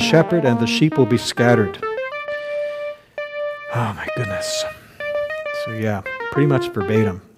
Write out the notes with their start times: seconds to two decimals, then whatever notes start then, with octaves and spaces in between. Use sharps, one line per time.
0.01 A#3
0.10 A3
0.20 G3
0.29 A3
0.45 A#3
0.92 D#4
1.37 G4
1.82 A4
1.97 C5
2.12 D5
2.28 D5
3.18 D5
4.08 D#5
5.00 D5
5.15 D5
5.30 D#5
5.46 D5
6.06 C5
6.20 A#4
6.35 F4
6.80 G4
6.96 A4